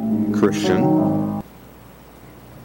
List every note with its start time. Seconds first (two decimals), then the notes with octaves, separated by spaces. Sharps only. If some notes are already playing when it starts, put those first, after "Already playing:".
Already playing: A1
0.10 G#2
0.28 G#3
0.46 D#3
0.64 F#3
0.81 D#3
0.98 G#1